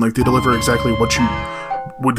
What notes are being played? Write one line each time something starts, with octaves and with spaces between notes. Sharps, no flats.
C#2 F#2 A#2 D4 A5 C6
C#5
C#3 E3 E4 A#5
C5 G5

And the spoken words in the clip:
like they deliver exactly what you would